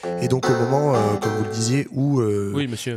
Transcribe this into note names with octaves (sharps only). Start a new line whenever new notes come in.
F2
A3 B3 C4 D#4 E4 F#4
E2 G2 E3 G3
B1 A3 G5 C6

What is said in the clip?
Et donc, au moment, euh, comme vous le disiez, où euh, Oui, monsieur.